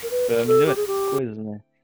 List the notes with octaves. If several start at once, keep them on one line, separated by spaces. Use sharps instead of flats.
A#4
B4
A#4
A4
G4
G#4
G4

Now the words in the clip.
pra melhorar as coisas, né?